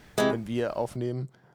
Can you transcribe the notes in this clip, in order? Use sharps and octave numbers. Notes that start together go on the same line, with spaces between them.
C3 E3 G#3